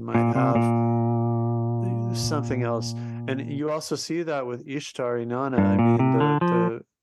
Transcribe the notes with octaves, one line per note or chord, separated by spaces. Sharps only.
A#2
C3
A#2
G2
A#2
C3
D3
F3